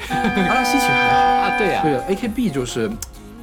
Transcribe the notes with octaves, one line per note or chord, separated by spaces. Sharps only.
B3 G5